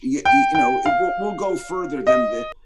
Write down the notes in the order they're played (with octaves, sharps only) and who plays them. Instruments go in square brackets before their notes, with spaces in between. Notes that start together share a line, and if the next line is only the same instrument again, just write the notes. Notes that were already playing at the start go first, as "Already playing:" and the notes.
[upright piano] G5
G5
F5
D#5